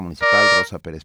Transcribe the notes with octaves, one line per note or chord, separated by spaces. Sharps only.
A#4 D5